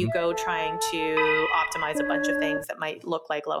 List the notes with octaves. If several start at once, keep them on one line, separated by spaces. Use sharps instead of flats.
E5
A4
B5 D#6
B5
D4 C#5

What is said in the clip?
you go trying to optimize a bunch of things things that might look like low